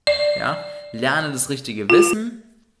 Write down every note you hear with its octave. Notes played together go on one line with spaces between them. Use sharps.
D5
F4